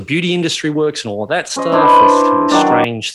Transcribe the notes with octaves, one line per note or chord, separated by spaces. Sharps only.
C#4 C5 D#5
D4 E4 B4 C5
D4
D#3 F#3 D4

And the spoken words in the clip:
beauty industry works and all of that stuff. It's kind of this strange